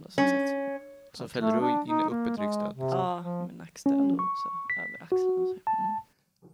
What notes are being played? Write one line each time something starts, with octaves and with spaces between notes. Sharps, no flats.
C#4
A3
D4
D#4
A#3
G#3
C3
F3
C#4
C#6
B6
F#4
A5